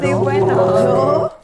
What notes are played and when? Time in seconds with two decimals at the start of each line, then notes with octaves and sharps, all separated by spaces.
0.03 A#2 G3 F#4
0.21 G4
0.35 G4
0.40 F#4
0.58 C#5 E5
0.76 C#5 E5